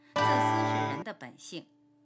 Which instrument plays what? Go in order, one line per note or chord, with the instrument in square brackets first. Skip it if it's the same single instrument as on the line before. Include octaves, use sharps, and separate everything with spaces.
[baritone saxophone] A2 [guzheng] D4 G4 [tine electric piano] D5 B5